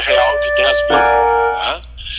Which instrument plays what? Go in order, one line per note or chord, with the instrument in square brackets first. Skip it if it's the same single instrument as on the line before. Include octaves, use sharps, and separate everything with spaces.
[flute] D5
[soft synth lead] A#4 [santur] F#5 G#5 D6